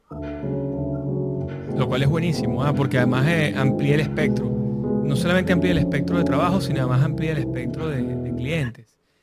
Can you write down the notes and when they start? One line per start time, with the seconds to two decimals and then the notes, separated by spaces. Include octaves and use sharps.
0.11 D2
0.43 C#3 F#3
0.73 D2
1.06 C#3 F#3
1.36 F#1
1.67 E2 B2 G#3 C4
1.99 F#1
2.31 E2 B2 G#3 C4
2.62 G2
2.94 D#3 G#3 C4 F4
3.26 G2
3.56 D#3 G#3 C4 F4
3.88 C#2
4.19 B2 G#3 B3
4.51 C#2
4.82 B2 G#3 B3
5.14 F2
5.45 D3 F#3 A3 C#4
5.77 F2
6.08 D3 F#3 A3 C#4
6.39 C2
6.71 C3 E3
7.02 C2
7.34 C3 E3
7.65 E1
7.97 E2 B2
8.28 E1